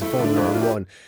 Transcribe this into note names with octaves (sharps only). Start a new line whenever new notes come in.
A3 E4
D4
D3
D4
F2 D4
E4
F4
G4